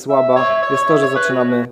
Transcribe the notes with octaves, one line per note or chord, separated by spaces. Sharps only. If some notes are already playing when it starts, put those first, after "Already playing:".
E5
C#5
E5
C#5
C#5
E5
C#5
B4
F#4